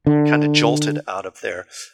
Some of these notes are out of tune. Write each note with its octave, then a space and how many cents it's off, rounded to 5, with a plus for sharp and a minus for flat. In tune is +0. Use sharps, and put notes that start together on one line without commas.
D3 +20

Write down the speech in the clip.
kind of jolted out of their